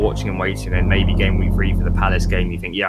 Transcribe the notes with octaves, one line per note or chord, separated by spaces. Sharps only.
G#1
E1 F2 G#2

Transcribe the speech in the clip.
watching and waiting, and maybe game week three for the Palace game, you think, yeah,